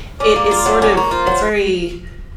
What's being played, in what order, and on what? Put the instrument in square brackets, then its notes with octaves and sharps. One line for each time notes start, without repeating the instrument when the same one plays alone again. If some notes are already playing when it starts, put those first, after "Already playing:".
[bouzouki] C#4 [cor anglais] D5
[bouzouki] A#3
F4
F#3
[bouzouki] C#4 [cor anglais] D5
[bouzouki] A#3 [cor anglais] C#5
[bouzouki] F4 [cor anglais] C5
[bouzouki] F#3